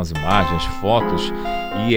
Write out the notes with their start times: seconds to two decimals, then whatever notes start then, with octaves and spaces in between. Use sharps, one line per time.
0.15 A4
0.31 C4 A4
1.00 F3 G#3 B5
1.45 F5
1.71 C4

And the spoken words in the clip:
as imagens, fotos, e